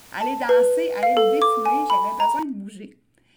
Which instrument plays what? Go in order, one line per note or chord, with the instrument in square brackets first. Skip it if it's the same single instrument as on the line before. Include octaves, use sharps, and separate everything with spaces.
[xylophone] A5
B4
F5
A4
D6
G#5
B5
A#5